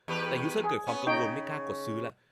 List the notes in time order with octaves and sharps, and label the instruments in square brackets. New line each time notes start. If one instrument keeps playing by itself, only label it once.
[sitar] E2 G4 B4
[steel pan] G#4
[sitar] B3 C#4
[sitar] C#3 [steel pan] D#4 C#5 G5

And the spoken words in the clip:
แต่ user เกิดความกังวลไม่กล้ากดซื้อแล้ว